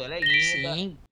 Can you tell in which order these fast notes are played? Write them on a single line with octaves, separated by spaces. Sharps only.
A#6 G7 B6 D7